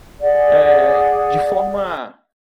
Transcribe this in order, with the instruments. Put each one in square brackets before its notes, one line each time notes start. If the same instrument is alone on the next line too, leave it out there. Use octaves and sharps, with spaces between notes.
[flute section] G#4 D5 F#5